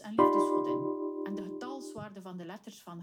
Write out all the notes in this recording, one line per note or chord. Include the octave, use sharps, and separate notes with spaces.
D#4 F4 G4 D5 B5 C6